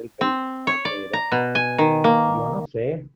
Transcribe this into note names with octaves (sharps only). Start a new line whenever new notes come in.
C4
C#5
D5
A#5
B2
G#5
D#3
A#3